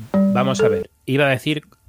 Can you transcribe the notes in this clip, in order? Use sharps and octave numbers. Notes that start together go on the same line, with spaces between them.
G3
A4